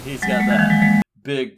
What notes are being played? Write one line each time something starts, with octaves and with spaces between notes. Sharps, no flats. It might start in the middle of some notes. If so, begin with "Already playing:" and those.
F#3 G#3
G#3 A#3
E3
D#3 F3
F#3 G#3
G#3 A#3